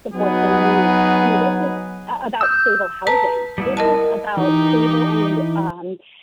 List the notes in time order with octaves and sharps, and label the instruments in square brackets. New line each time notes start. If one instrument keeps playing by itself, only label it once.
[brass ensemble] F#3 B3 D#4 F#4 G#4 B4
[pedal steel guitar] E6 G6
[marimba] B4 A5 A#5
[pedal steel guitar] G3 B3 E4
[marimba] A#4 D#5 A5
[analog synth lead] E3 [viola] D#4 G4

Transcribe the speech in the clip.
support they need. You know, this is about stable housing. This is about stable and um,